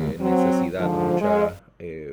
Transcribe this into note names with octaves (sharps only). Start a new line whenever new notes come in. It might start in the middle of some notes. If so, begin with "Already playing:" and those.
F#3 C4
G#2 D3 F3
G#3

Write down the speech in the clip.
necesidad, mucha